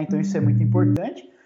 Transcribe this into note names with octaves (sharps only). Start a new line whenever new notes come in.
G3
A#2
D4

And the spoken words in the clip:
Então isso é muito importante,